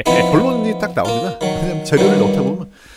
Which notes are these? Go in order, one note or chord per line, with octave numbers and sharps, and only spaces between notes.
F3 B3 C4 D#4 E4
A#3 F4
D#3 F#3
G2 A#2 D3 D#3 F#3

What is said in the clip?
그냥 결론이 딱 나옵니다. 왜냐하면 재료를 넣다 보면